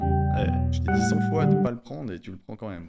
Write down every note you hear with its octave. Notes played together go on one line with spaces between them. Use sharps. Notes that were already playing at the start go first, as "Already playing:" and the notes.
Already playing: E2 C#3 G3 G5
E2 B2 F#3
A2 G3 F#5
F#2 D3 G3